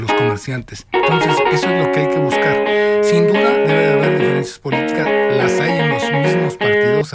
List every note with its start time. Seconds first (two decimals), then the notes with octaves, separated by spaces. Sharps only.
0.09 D#4 G#4
0.94 F#4 A#4
1.03 G#4 C#5
1.11 F#4 A#4
1.21 D#4 G#4
1.28 F#4 A#4
1.37 G#4 C#5
1.45 F#4 A#4
1.63 C#4 F#4
2.32 G#3 C#4
2.66 G#3
3.34 G#3 C#4
3.69 G#3 C#4
4.03 F#3 A#3
4.20 F#3 A#3
4.72 A#3 D#4
5.06 G#3 C#4
5.40 F#3 A#3
5.58 A#3
5.68 C#4
5.79 A#3
5.91 C#4
6.02 A#3
6.14 C#4
6.24 F#3 A#3
6.61 G#3